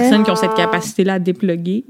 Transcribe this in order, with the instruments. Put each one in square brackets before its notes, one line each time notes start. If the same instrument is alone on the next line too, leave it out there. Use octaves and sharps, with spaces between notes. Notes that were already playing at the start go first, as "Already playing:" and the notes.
[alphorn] A3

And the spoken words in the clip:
personnes qui ont cette capacité-là à dépluguer.